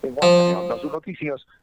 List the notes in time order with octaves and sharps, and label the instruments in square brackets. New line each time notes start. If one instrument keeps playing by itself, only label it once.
[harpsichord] F3